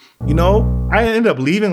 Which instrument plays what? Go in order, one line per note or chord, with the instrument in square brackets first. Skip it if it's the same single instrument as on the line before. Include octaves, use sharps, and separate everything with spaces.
[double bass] B1